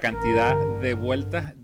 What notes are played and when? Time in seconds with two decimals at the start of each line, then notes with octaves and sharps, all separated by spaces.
0.11 A1 A#4
0.29 G2
0.48 D3